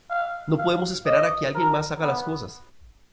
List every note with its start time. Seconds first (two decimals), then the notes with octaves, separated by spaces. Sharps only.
0.10 F5
0.58 F5
1.06 D#5
1.55 A#4
2.02 B3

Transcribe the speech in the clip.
no podemos esperar a que alguien más haga las cosas.